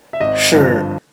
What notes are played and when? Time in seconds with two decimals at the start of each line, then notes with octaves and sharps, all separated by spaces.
0.13 E5
0.20 G#1 D#5
0.54 G2 D3 F3